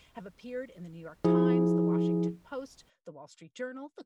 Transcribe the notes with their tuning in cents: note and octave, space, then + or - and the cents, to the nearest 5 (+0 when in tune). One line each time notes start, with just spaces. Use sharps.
F3 +0 E4 -25 G#4 +0